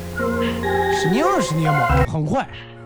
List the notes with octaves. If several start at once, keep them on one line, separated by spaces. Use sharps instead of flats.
A#3 C5
G4 G#5 A#6
F#4
C5
F5 F#5 C6
D2 C3 B4 G5 E6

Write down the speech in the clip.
十年二十年嘛，很快。